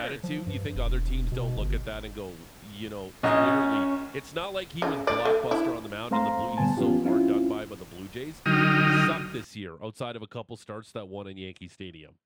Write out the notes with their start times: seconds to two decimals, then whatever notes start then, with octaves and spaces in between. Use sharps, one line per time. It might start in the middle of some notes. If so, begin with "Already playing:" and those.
0.23 F3
0.47 G2
0.75 E1
1.32 B2
1.57 G1
3.23 A#1 C#4 D#5
4.82 C#3
5.07 D5
5.25 A3
5.51 E4
6.11 A3 C4 C5 F5 A#5 C6
6.57 G2 A#2 D3 B3 G#5 A5
6.77 F3 B3 C#4 F4 G4
7.05 C4 C#4 E4 F4
8.46 D3 F#3 D#4 G5 D#6 F6